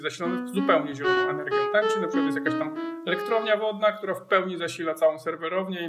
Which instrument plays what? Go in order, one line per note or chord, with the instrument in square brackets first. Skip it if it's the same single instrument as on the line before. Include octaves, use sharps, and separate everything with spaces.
[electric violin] B3
C#4
F#4
G#4
A4
C#4
D#4
E4
G#4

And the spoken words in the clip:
zasilane zupełnie zieloną energią, tak? Czyli na przykład jest jakaś tam elektrownia wodna, która w pełni zasila całą serwerownię i